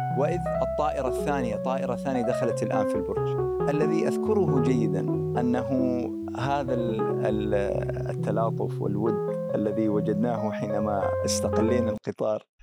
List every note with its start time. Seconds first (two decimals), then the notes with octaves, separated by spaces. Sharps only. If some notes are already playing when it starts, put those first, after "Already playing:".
Already playing: C3 F#5
0.11 E3
0.33 C2
0.46 D#5
0.54 C2 E5
0.77 C2
0.98 C2
1.07 F#4
1.18 F#3 G#4
1.30 A4
1.41 C3 C5
1.53 C#5
1.64 F#3
1.85 C2
2.07 A3
2.14 F#5
2.24 E5
2.29 C3 D#5
2.42 C#5
2.51 C3 C5
2.73 C4 C5
2.94 C#2 A4
3.17 C3 G#4
3.38 C#2 F#4
3.60 E3 G#4
3.74 G#4
3.82 A3 F#4
4.04 A3
4.25 F#2
4.48 D#3 F#4
4.57 G#4
4.66 C#4 F#4
4.91 D#3
5.08 E4
5.13 F#2 F#4
5.35 G#3 A4
5.56 F#2 C#5
5.78 G#3 E4
6.00 G#3
6.22 F#2
6.44 C2
6.66 C3 C#5
6.78 C5
6.87 G#3 A4
6.99 G#4
7.09 C3 F#4
7.31 C2
7.53 C2
7.75 C3
7.97 C3
8.18 E3
8.41 C3
8.63 C3
8.85 E3
9.06 E3 G#4
9.28 G#3 C5
9.49 C3 C#5
9.71 C3 C#5
9.93 E3
10.15 G#3
10.37 G#3 D#5
10.59 C#3
10.70 C#5
10.81 F#2
10.97 C#5
11.02 F#2 C5
11.25 G#3
11.46 F#2
11.53 G#4
11.60 A4
11.68 A3 C5